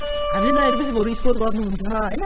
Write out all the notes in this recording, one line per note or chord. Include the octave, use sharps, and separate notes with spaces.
D5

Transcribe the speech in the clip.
हामीले नहेरेपछि बरु स्कोर गर्नुहुन्छ होइन?